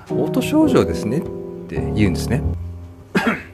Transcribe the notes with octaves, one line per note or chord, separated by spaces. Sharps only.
D#3 F#3 D#4
F3 G3 B3
D1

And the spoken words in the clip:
嘔吐症状ですねって言うんですね。